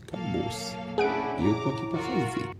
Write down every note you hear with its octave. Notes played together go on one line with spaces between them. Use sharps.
A#3 A4 F5
F#3
A3 C#4 D4 E4 G#4 F#5 D7
A2 A#5 D6
F4 F#4 A#4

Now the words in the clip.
Acabou-se. E eu estou aqui para fazer.